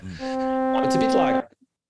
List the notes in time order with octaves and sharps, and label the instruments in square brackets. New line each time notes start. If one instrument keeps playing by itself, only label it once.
[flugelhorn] C4